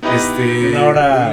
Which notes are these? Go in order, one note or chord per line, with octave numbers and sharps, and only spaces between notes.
B3 D#4 E4 G4 B4 D#5